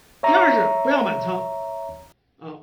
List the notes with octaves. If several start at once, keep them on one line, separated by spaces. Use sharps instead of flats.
C#5 E5 A#5